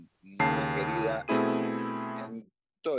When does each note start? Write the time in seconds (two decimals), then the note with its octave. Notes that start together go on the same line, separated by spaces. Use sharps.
0.40 D#2 C#3 A5 C7
1.28 B2 A3 C4 E4 G#4 D#7